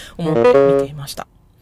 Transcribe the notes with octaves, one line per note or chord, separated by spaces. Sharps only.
D#3
A#2
B3
C#3